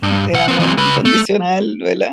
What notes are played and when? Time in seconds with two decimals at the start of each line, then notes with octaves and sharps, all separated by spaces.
0.03 G2
0.33 B1 F#5
0.48 C4 B4
0.59 E3 C4
0.78 C#2 B4
1.05 A3